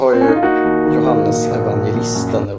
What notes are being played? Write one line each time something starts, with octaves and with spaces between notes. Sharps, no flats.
C4
C#4
D#4
F4
A#3 D#4 F#4
D#2
D#3
A#3
A#1
A#1
A#1
A#1
F#2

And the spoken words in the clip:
har ju Johannes evangelisten, eller